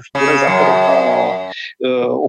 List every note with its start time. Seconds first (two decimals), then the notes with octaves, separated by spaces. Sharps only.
0.15 C#3
0.47 F#2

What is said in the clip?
figurez acolo ca o